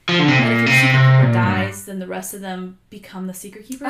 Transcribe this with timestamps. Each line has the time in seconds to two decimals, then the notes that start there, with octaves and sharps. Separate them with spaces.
0.09 F3
0.19 D3
0.28 C3
0.39 A#2
0.66 C3
0.94 C3
1.22 A#2
1.43 G2